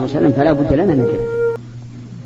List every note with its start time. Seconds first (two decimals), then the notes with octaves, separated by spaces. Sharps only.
0.17 C#5
0.88 B4
0.97 A#4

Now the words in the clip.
وسلم فلا بد لنا من فعله